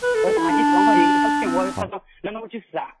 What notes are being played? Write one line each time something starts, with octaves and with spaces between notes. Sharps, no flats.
B4
A4
A4
E4
D4
C4